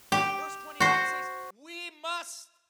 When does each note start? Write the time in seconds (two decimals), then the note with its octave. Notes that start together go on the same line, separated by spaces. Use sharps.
0.12 G4
0.80 F#4 C5